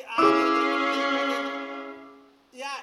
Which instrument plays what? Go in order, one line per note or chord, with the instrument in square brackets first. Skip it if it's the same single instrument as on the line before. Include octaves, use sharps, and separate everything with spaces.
[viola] C#4 F5 [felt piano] E4 G#4 [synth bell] D6 E6